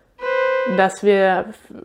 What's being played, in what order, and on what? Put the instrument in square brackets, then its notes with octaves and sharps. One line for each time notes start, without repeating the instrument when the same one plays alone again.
[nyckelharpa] B4 C5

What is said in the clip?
dass wir